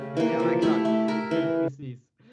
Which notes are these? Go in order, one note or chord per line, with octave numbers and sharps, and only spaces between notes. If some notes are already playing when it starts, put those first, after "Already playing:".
Already playing: C#3 A3 C#4 G4
E3 A#3
F3
A3 E4 G4
A3
E4 A#4
E3